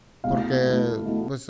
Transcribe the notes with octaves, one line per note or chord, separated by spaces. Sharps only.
B2 A3 E4 F5
B2 A3 E4
B2 A3 E4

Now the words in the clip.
porque pues